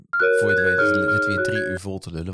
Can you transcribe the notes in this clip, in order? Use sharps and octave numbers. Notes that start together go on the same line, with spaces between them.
F6
F#4 A#4 C#5 F#6
F#6
G#6
F#6
D#4 G#4 C#5 F6
F6
F#4 C#5 F#6
G#6